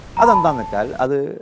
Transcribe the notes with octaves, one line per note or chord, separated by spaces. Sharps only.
A#5
B5
A5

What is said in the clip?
അതെന്താണെന്ന് വെച്ചാൽ അത്